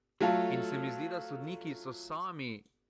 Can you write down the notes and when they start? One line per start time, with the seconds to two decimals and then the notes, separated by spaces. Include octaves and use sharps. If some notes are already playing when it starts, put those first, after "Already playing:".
0.21 F#3 A3 F4 A4 F5